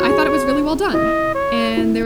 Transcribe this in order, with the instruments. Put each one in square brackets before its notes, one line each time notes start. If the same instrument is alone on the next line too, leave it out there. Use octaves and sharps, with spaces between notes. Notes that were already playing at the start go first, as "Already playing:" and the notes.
Already playing: [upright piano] E4 F#4 [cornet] C#5
[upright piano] G#4
[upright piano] E4 [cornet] D#5
[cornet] C#5
[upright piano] E4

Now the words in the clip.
I thought it was really well done. And there